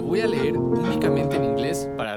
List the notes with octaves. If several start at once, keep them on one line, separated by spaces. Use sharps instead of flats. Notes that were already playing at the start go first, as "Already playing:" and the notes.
Already playing: A#2 F3 A4
A3
A#3
F2
C3
A#3
D#2
C#3
C#3
C#3